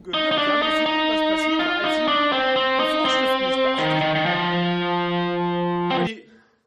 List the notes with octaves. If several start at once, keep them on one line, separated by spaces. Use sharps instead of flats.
D#4
D#4
D4
D#4
D#4
F4
D#4
D4
C4
C4
D#4
C4
D#3
D#3
D#3
F3
C4